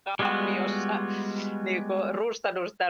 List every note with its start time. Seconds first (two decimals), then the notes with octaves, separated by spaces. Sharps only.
0.19 G3 G#3 B3 F4 F#4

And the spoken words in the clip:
kammiossa niin kuin, rustannut sitä